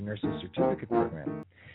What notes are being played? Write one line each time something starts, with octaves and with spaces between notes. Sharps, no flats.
D#2 D#3 A3
D#2 C3 D#3 A3
D#2 A#2 D#3 A3
D#3 A3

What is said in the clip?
Nurses certificate program.